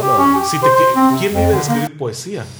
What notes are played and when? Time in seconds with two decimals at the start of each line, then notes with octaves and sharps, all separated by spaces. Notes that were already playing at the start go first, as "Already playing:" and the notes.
0.01 G4
0.19 C#4
0.36 G4
0.62 C5
0.95 C4
1.11 C3
1.33 F2
1.52 D3
1.69 A#3